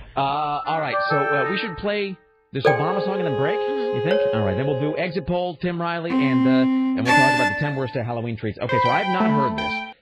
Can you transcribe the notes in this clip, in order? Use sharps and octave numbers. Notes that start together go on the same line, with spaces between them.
E6
D4
D5 G5
A4
D#4
G#4 A4 C5 D5 G5
C#5
C4
D4 A5
C5 B5
G5
A3
G5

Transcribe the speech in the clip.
Uh, all right, so uh, we should play this Obama song and then break. You think? All right, then we'll do exit poll, Tim Riley, and uh, and we'll talk about the ten worst Halloween treats. Okay, so I've not heard this.